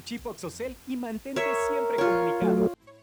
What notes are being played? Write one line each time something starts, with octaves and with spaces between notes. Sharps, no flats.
A#4 C#5 E5
F4 C#5
F#3 A3